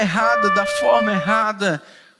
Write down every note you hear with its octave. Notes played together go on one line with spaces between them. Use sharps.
D5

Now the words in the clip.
errada, da forma errada.